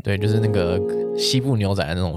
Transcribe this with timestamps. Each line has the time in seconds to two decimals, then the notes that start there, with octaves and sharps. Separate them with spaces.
0.18 C#3 F3 A#3 G#4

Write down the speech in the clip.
对，就是那个西部牛仔的那种。